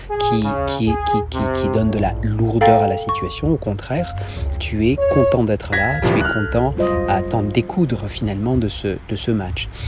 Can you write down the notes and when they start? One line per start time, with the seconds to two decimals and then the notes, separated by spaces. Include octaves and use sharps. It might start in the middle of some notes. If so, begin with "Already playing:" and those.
0.10 G#4
0.43 C#3
0.88 G#4
1.34 C3
1.79 A2
2.61 A4 F5 G5 A#5 A6
3.09 C#6
4.99 C#5
5.73 G#6 A#6 B6
6.02 D1 A1 F3 G3
6.20 F6 F#6
6.76 F#3 G3 F4 C5 D#5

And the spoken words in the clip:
qui, qui, qui, qui, donne de la lourdeur à la situation. Au contraire, tu es content d'être là, tu es content à t'en découdre finalement de ce, de ce match.